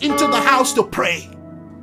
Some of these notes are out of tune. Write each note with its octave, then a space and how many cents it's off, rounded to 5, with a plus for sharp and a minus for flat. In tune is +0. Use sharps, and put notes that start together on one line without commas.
D4 -45 G#4 +30